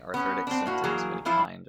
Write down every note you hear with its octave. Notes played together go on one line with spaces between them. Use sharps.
B3 C#4
C4 D4
A2 A#3 F#4
E3 F#3 A#3 G#4 A#5
E3 F3 E4 F4